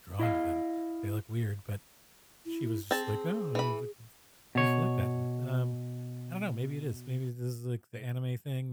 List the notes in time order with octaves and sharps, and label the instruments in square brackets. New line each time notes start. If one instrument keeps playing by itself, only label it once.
[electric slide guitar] E4 D#5 F5
[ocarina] E4
[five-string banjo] C4 A5 [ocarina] G#4
[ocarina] G#4
[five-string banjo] E3 B5
[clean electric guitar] B2 C#5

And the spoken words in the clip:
drawn to them. They look weird." But she was just like, "Oh, I I just like that." Um, I don't know. Maybe it is. Maybe this is like the anime thing.